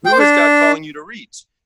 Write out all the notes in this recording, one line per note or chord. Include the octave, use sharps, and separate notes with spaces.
G5
C5
D4